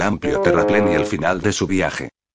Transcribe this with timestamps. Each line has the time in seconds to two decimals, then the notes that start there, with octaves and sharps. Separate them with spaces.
0.23 D3
0.34 G3
0.45 F3
0.56 G#2